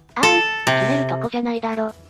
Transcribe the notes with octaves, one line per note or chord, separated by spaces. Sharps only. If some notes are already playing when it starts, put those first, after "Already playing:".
A4
C3